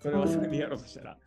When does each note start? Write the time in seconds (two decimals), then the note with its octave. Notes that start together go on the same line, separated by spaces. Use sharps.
0.13 G3
0.25 E3
0.37 D#4